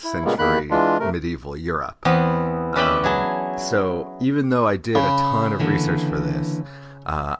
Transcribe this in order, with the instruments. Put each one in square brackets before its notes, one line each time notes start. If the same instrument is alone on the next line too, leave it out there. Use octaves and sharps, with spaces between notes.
[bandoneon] E4
A#2 C#3 G3 G#3 A#3 B3
E2 D#3 A#3 B5 F#6
E3 G#3 D4 F4
C3 A3 A#4
[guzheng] E2 B3 C4
C#4 B4 D5 E5 G5 B5
F#3 E4 G#4 A5
[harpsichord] C#3 [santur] B5
[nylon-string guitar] D3 E3 A#3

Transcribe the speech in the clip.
century medieval Europe. Um, so even though I did a ton of research for this, uh,